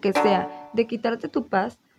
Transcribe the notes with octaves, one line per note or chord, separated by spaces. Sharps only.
D3 F#3 D4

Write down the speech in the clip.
que sea, de quitarte tu paz,